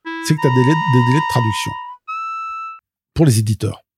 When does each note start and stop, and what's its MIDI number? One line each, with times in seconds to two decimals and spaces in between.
0.06 0.33 64
0.38 1.89 82
0.38 1.92 83
2.09 2.76 88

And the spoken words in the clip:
c'est que t'as des, des délais de traduction pour les éditeurs.